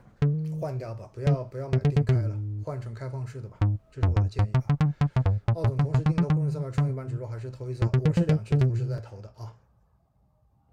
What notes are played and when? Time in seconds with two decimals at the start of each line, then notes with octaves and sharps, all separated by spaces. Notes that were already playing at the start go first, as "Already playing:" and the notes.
0.22 D3
0.34 D#3
1.27 D3
1.73 C3
1.85 D3
1.96 D3
2.09 C3
2.15 A#2
2.21 G#2
3.61 G#2
4.03 G2
4.08 F2
4.16 G#2
4.23 G2
4.39 G#2
4.54 C3
4.69 D3
4.81 D#3
4.86 D3
5.01 D3
5.16 C3
5.26 G2
5.32 G#2
5.48 A#2
5.64 A#2
5.79 D3
5.94 C3
6.06 D#3
6.18 F3
6.30 D#3
6.41 D3
6.52 D#3
6.78 D3
6.89 C3
7.82 A#2
7.94 C3
8.05 D#3
8.17 F3
8.29 D#3
8.52 D3
8.61 C3
8.70 A#2
8.79 C3